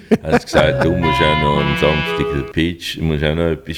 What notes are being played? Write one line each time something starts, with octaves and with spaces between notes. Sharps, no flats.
C2 C3 C#5
F4 B5
E3 F3
G#4